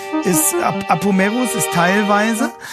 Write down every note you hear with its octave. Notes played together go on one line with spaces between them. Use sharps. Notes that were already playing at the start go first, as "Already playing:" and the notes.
Already playing: G4 D5 A5
D#4
D#4
F4
G3
G4 A#4 D#5
A#3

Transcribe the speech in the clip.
ist Apomerus ist teilweise,